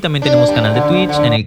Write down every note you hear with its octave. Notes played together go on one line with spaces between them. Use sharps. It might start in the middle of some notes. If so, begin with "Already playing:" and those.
D4
A#3
G3
C3
D3
F3
D3